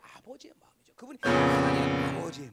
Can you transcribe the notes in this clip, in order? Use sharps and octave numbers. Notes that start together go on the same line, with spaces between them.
F2 A#2 C#3 B3 C#5 G6